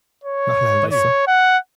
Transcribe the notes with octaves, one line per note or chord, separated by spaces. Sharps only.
C#5
C#5
F#5